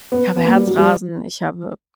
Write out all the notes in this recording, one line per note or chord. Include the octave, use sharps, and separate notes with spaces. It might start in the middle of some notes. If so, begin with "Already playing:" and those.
B3
B3
A#3
G3
F#3
G3